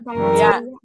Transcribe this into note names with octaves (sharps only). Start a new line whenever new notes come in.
F#2 C#3 E3 G3 A#4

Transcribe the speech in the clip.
Bijna twee ja. jaar.